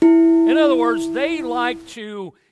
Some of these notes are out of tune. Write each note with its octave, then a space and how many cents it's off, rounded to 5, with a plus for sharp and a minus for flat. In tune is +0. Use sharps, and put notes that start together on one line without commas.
E4 +0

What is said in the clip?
In other words, they like to